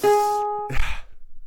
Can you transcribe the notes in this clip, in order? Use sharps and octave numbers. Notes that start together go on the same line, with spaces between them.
G#4